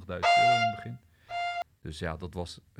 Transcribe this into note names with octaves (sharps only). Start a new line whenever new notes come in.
F5
F5